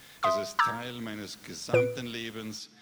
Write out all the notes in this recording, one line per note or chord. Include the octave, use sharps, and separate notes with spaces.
E5 C6 D#6
A#5 D6 E6 G6 G#6
A#2 B4 D7